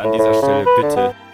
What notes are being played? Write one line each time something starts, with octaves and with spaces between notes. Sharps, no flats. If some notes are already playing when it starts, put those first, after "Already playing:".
A2
A2
C#3
B4
D3
B3